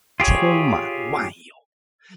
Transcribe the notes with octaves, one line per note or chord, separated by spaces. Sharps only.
F4 G4 G#4 C#5